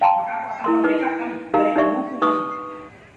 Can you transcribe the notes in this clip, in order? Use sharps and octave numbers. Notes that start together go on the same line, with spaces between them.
F5 G5 A5 A#5 C6
E4 A#4 C6
D#4 B4 D6
D#4 F#4 G4 A#4 F5 A#5
D4 D#4 G4 D5 E5 C#6
D#4 B4 C#6 D#6